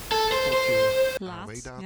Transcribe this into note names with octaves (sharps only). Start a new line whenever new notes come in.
A4
C5
C5